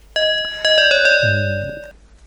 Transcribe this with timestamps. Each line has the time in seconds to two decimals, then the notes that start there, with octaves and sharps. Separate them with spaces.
0.16 D#5
0.65 D#5
0.78 D5
0.91 C#5
1.05 D5